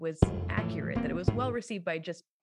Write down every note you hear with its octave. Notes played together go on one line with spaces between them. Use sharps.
F2
A2 E3 F3
E1 A#3 C4
G#2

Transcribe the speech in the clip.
was accurate that it was well received by just